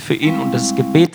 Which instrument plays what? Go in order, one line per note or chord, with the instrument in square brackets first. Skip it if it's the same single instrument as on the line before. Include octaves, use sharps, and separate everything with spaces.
[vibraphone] G3 G#3 C4 E4 F5 C#6